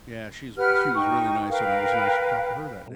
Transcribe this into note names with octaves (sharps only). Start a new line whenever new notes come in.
G4 B4 F#5 F6
D#4 G5 C#6
A#4 B4 F5 G5